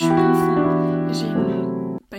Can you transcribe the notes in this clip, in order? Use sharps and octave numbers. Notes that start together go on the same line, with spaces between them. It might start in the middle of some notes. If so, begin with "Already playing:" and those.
Already playing: E3 B3 E4
G4
F#4
F#4
D4
E3 B3 E4
C3 F#3 A3 C4